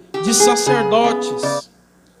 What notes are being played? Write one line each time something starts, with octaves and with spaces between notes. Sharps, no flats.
G4
B3
G#4
C#3 G#4
B3
C#3 D5